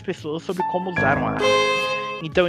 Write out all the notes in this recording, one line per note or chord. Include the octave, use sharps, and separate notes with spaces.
A5
G#1 G#6 D7
G#4 C5 C6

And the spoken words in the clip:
pessoas sobre como usar uma arma. Então